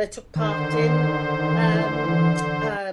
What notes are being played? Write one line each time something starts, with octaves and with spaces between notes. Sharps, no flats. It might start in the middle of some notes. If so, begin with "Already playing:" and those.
D3 D#3 C5
E3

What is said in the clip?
I took part in. Um, uh,